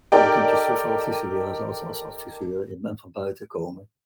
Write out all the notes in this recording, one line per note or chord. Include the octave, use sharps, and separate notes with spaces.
D#4 G4 A4 A#4 D5 G5